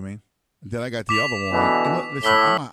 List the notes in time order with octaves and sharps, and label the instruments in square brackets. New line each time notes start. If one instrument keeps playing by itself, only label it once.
[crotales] D6 B6 F7
[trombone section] B2 D3 E3
[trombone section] A2 [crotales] E6 B6 G7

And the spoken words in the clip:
mean? Then I got the other one. And li- listen, I'm not,